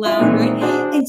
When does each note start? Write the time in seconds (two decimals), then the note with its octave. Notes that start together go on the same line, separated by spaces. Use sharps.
0.04 E4 F4 E5
0.19 A#2 D#3 E3 G#3 C4 D#4
0.61 D4 F#4 G#4 C5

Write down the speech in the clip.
loud, right? And